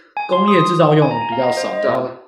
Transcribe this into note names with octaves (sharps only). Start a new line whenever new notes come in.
G#5
C6
D#6
G#5
A#5
G#5
F5
D#5
C5
D#5